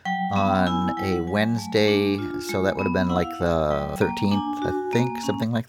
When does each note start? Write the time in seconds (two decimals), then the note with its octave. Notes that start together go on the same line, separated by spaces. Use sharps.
0.05 F#3 G5
0.36 B3
0.66 E4 G#5
0.82 G#5
0.97 F#3 G5
1.13 F#5
1.27 F#3 G#5
1.58 A3
1.88 D4
2.18 F4
2.49 G#3
2.79 B3
3.09 E4 F#5
3.22 F5
3.34 F#5
3.40 G#3
3.70 F#3 G5
4.02 A#3
4.31 D4 G#5
4.62 F#4
4.93 A#3
5.23 C#4